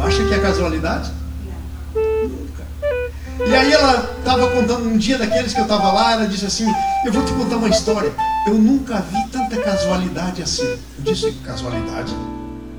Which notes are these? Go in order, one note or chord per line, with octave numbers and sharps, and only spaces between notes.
G4
A4
D5
B4
B4
B4
E5
G5
G5
A5
G5
E5
A4
A4
A5
G5
G5
B4
D5
B4
A4
A4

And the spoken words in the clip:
Acha que é casualidade? Não. Nunca. E aí ela estava contando um dia daqueles que eu estava lá, ela disse assim: Eu vou te contar uma história. Eu nunca vi tanta casualidade assim. Eu disse: Casualidade?